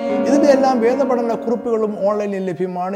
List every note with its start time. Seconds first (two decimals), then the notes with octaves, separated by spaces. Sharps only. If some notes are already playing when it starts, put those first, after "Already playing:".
Already playing: A#3 C#4
0.09 G#3 B3
0.28 C#4 E4
0.47 B3 D#4
0.83 A#3 C#4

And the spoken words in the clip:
ഇതിന്റെ എല്ലാം വേദപഠന കുറിപ്പുകളും ഓൺലൈനിൽ ലഭ്യമാണ്.